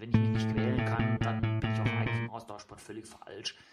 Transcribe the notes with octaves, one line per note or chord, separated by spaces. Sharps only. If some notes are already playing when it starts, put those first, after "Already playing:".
A2 A3
A2
A2
A2
A2
A2
A2
A2
A#2
A#2